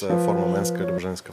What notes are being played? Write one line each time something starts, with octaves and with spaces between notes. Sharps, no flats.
F3 B4
C#5